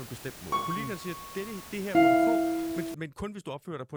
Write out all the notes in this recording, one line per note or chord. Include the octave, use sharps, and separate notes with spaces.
C#6
E4 F5